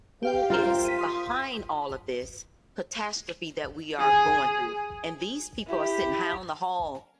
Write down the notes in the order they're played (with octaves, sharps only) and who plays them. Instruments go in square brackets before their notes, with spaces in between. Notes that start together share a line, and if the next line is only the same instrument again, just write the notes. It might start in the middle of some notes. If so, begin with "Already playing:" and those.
[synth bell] G4 F5 G5
[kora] F4 A#4 C5
[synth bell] B6 D#7
C6 D#6
[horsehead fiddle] G#4
[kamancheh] E4 G4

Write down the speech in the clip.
who is behind all of this catastrophe that we are going through. And these people are sitting high on the hall.